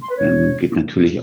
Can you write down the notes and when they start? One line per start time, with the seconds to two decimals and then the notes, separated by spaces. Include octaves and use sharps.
0.02 C6
0.09 B4
0.17 C#5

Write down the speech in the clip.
dann geht natürlich